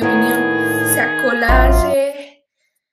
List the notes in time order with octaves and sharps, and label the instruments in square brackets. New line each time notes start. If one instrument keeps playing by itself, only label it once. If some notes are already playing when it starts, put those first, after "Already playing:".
[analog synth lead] A2 [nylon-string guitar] D#3 A#3 B3 [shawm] G#4
[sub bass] A1 [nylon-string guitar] F#2 [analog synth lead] F4